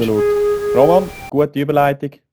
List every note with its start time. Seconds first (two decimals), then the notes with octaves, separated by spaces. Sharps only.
0.13 G#4
0.34 G#4
0.56 G#4
0.77 G5
0.98 G5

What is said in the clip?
Absolut. Roman, gute Überleitung.